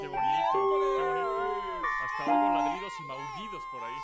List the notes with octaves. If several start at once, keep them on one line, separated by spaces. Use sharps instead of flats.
G5 A5
G4
C#6 D6 A6 A#6
D4 F5 G#5 A#5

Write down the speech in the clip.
Qué bonito, qué bonito. Hasta oigo ladridos y maullidos por ahí.